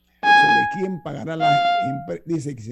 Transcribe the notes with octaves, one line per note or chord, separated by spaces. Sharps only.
G#5
F5